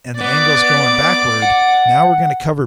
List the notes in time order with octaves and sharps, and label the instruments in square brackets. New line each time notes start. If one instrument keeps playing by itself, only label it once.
[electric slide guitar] B3 [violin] D5 D6
[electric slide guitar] F#5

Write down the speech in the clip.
and the angles going backward, now we're going to cover